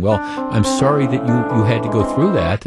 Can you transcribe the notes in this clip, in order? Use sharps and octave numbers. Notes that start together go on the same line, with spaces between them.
D4
C4
C4
A2
C#3
D4
E3
G#3
C4
C5
C#5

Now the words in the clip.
Well, I'm sorry that you you had to go through that.